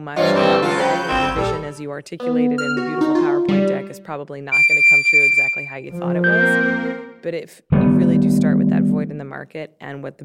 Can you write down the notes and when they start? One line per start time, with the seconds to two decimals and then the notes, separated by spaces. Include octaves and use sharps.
0.16 G2 E3 F#3 G3 F4 C5 C#5 D#5
0.36 A3 C4
0.62 C#2 F#3 F4 A5
0.77 C5 G5 B5 G6
1.08 G#1 C4 G#6
1.36 A#1 G3 A4
2.20 B3
2.58 F6
2.77 F#4
3.01 D#4
3.15 F4
3.49 G3
4.52 D7
5.90 F3
6.24 A#3 C4 A#4 G6
7.72 D#3 G3 A3 B3